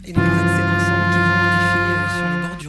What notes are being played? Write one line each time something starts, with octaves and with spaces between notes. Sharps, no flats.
G2 C#3 E3 F3 F4